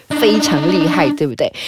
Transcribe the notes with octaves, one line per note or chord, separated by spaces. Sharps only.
D4 D#4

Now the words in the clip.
非常厉害，对不对？